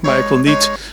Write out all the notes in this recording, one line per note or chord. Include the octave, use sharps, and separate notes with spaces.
G#3 D#4 G#4 C#5
G#3 D#4 G#4 C#5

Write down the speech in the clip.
Maar ik wil niet